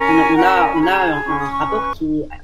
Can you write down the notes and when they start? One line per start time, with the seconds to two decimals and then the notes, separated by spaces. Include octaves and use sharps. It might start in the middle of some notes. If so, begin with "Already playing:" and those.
Already playing: C#4 A#4
0.08 G#5
0.37 C#4 F#5
0.54 F#5
0.59 G#5
0.74 B5
0.81 G#4 A#5
1.25 C#4 C#6
1.39 D#6
1.51 C#6
1.69 B4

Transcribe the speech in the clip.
On a, on a, on a un, un rapport qui est